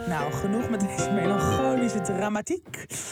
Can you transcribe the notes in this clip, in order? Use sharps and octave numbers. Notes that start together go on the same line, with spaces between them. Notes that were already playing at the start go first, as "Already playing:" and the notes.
Already playing: A#3
C3 D5
G3
C3 F5
D5
A#3
D#5
C3 F5